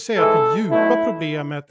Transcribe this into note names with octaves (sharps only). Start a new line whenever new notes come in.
G#2 E3 G#3 A4
B1 B2 A3 E4